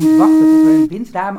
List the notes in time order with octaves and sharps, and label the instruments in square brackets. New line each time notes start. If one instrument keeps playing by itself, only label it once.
[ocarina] D#4